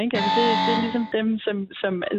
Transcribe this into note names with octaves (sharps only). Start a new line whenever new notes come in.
F#2 A5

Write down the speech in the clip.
Ikke? Altså det, det er ligesom dem, som, som